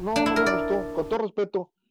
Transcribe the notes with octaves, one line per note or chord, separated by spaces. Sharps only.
D4
E4
A#4
D5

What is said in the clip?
No, no me gustó. Con todo respeto,